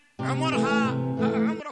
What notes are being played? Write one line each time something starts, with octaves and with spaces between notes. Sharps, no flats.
C3 G4
E3 A3
C3
E3 A3